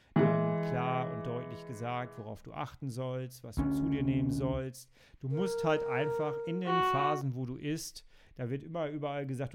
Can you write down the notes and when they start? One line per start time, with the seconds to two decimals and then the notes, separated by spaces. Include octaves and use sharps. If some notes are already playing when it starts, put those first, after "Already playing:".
0.16 E3 G#3
3.57 D2 C#4
5.32 A#4
6.66 F#4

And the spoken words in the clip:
dann klar und deutlich gesagt, worauf du achten sollst, was du zu dir nehmen sollst. Du musst halt einfach in den Phasen, wo du isst, da wird immer überall gesagt,